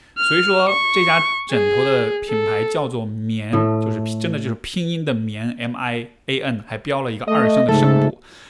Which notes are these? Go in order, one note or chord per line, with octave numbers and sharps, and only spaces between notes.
F6
C#6
G#4
A4
A2 A3
A3 D#5
G#2 C#3 A3 A4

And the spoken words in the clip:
所以说这家枕头的品牌叫做棉，就是真的就是拼音的棉，M I A N，还标了一个二声的声部。